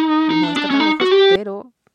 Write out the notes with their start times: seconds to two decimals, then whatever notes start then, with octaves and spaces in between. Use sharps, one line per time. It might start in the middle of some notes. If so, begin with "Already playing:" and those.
Already playing: D#4
0.31 D#4
0.43 D4
0.57 D4
0.71 C#4
0.80 D#4
1.01 F#4
1.11 G4